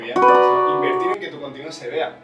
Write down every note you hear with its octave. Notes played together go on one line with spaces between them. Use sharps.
F#4
B4
D5
A#5